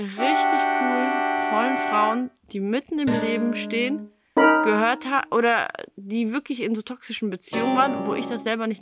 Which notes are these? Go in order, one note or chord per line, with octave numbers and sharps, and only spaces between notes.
D4 F#4 G4 E5 F#5 G5
G#3 D4 A#4
C#4 D#4 A#4 B5
C#2 F#3 G#3 C#4 G4 D5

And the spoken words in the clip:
richtig coolen, tollen Frauen, die mitten im Leben stehen, gehört habe oder die wirklich in so toxischen Beziehungen waren, wo ich das selber nicht